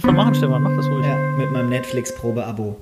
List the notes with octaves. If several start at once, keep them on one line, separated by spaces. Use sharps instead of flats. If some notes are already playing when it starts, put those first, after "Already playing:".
D3 B3 C5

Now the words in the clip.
Fall machen, Stefan, mach das ruhig. Ja, mit meinem Netflix-Probe-Abo.